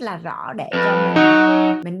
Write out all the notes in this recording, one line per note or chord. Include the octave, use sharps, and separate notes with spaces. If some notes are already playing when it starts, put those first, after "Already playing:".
F2 B4
F#3 D#4 F#4
C#4